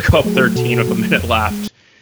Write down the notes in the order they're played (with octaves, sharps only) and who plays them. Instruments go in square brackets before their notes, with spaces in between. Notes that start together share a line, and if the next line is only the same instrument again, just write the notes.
[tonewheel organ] A4 C#5
F#3 A3 G#4
F#4 A4
B2 F#4 A4
F#3 A3
F2
G#3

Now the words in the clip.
go up 13 with a minute left,